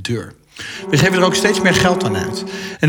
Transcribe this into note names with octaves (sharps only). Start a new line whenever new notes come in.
F#3 G3 A3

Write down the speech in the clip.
deur. We geven er ook steeds meer geld aan uit. En